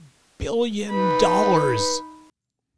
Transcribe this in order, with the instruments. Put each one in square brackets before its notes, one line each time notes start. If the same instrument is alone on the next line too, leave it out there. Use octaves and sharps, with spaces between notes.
[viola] D#4 B5 [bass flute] B4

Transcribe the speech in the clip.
billion.